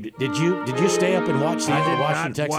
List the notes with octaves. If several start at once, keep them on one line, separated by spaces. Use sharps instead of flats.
D4 A#4
F3 D#4 G#4 A4 D#5
A#3 D#4 A#4
C#5 G5 C6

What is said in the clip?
Did you did you stay up and watch the I end of the Washington Texas